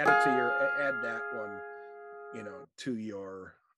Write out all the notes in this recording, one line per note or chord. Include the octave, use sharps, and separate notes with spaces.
G#4 F5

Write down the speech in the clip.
add it to your add that one you know to your